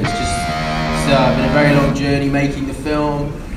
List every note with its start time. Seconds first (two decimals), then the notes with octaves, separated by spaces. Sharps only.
0.04 D#2 F5